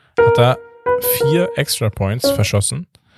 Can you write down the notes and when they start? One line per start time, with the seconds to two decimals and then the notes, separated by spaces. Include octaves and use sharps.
0.18 A#4
0.86 B4
1.03 B4
1.20 A#4
2.24 C#4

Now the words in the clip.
hat er vier Extra Points verschossen.